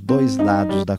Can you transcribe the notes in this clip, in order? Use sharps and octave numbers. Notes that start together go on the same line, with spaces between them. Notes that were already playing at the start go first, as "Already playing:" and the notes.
C4
D#4
G3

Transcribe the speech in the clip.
dois lados da